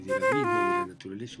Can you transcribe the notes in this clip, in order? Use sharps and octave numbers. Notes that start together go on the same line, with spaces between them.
C5
C5
G#4
F4